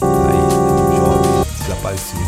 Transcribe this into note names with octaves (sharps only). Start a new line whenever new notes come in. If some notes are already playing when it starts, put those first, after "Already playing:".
C#3 F3 G3 F#4 G4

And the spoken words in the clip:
aí, né, um jovem desaparecido.